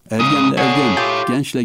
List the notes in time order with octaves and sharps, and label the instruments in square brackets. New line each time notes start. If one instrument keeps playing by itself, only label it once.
[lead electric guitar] G#2 C#3 [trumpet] D#6
[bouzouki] D3 [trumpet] G#4 [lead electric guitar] A4 C#5
[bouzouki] F4 G4